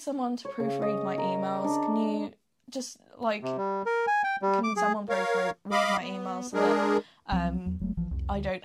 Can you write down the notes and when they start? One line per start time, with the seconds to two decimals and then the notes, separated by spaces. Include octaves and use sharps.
0.45 C#5
0.60 C#3
0.82 D#5
1.18 A#4
1.64 D4
3.42 C3
3.57 G3
3.86 A#4
4.07 G#5
4.24 G5
4.42 G3
4.63 D6
4.76 G#4
5.09 A#4 C#5 F5
5.71 D#5 F5 B5 D6
6.01 B3
6.54 G#3 D4 G#4 A#4
7.32 C2 F3 F#3 C4
7.66 E2 F#3
7.80 F1 F#3 G#3 A3
7.97 A#1 E3 F3
8.11 C2 F2
8.34 D2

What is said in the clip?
someone to proofread my emails can you just like can someone proofread read my emails so that um, I don't